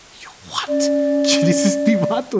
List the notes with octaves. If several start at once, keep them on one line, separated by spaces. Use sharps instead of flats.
C#4 D5